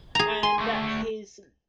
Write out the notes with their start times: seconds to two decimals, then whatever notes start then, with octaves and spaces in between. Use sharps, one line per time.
0.15 G#4 A#5
0.43 G#5 C6
0.58 D2 A3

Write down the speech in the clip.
and that his